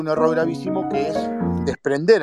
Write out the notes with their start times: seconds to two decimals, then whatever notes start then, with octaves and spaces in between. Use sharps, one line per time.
0.16 B3 D#5
0.42 C#3
0.67 D#4
0.82 F#5
0.91 G#3 F5
1.05 D#5
1.15 A#3 C#5
1.40 F2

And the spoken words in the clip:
un error gravísimo que es desprender